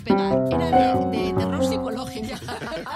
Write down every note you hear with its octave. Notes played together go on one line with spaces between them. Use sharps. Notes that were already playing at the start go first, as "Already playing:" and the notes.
G3
C3
E2
C4 F#5
F#2
F#3
F#2
C4